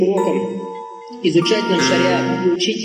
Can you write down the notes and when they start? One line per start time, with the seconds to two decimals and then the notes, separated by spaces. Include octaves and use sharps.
0.17 A#4 A5 B5
1.10 B3
1.42 A#3 A#4 D6
1.79 C3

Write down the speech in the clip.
урокам, изучать нам шариат, учить